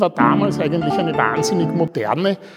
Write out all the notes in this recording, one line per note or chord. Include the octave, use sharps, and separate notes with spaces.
D2 D3 F3 A3 D4 D5
F5
G4 G5
A4 A5
A4 A5
D#3 A3 C4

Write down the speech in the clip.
war damals eigentlich eine wahnsinnig moderne,